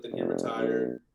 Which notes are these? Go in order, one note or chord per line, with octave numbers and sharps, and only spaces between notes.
F1
B1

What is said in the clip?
then he retired,